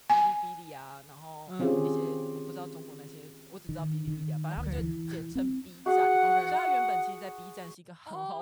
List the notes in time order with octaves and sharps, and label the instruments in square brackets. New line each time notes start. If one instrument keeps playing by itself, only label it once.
[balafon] G#5
[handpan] D#3 C4 C#4 F4 G4 G#4
[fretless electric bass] D#3
D#3
D2
E3
C4
[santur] F#4 G#4 [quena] F#5